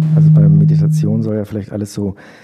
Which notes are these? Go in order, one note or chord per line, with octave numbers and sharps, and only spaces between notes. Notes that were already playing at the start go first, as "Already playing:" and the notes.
Already playing: D#3